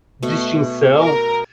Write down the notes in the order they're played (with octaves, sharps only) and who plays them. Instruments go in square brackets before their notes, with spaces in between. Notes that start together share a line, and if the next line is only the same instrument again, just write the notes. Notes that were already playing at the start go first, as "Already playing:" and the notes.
[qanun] B2 A3 C#6
[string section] A#4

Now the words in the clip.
distinção